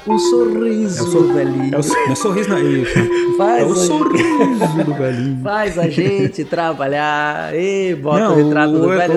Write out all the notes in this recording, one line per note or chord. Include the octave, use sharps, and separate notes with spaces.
F4 A5
F4
C5
C5
C5
C5
F4
F4
D4 G5
D4
D4 G5
D4
B4 B5
D4
D4 D6
B4
F4 E6
C5
C5
F4
F4
F4
F4
A4
E4 D6
B4
E4 C6
E4
B4 B5
E4
E4 A5
E4
E4 F5